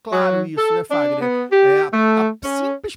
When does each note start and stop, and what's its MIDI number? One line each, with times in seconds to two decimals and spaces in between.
0.12 0.40 54
0.58 0.80 69
0.91 1.20 62
1.21 1.44 59
1.52 1.84 67
1.93 2.27 57
2.43 2.73 61